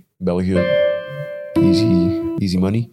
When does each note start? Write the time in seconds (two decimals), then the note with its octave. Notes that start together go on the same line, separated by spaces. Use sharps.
0.55 C5 D5
1.56 E4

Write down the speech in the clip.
België, easy, easy money.